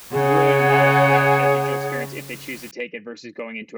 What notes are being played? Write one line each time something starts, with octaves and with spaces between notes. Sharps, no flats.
C#3 G#4 C#5 F#5